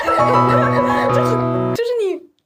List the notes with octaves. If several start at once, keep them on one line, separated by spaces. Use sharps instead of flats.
E4 E6
B2 G#5 C#6
B2 B5 E6
B2 E6
B2 C#6
B2 B5
G#5 C#6
B3
B2
E4
E4
F#3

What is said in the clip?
就是就是你